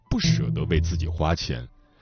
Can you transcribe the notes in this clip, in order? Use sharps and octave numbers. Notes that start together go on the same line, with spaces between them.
A#2 D#3 E3
E2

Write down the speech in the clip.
不舍得为自己花钱，